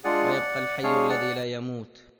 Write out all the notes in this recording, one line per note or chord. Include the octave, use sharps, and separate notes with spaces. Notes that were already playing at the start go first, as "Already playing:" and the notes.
G#3 D4 F4 G#4 D5 F#5
G#3 D4 G#4 C#5 F5
D5 F#5